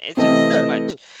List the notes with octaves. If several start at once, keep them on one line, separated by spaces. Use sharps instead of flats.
C3 E3 A3 C4 D#5